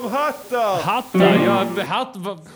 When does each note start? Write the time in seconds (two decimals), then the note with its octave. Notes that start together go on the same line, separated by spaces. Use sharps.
1.15 F#3
1.20 G3
1.25 F3
1.31 G#3
1.36 A#2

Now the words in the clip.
om hattar! Hattar? Ja, hatt...